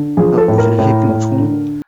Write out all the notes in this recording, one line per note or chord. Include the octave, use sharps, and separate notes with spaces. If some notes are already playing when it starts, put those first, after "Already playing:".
Already playing: D3
F3 G#4
A4
A2
A#4
A2
A2
D3